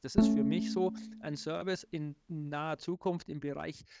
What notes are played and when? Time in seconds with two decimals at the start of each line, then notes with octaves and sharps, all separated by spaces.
0.18 A3 C#4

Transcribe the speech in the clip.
Das ist für mich so ein Service in naher Zukunft im Bereich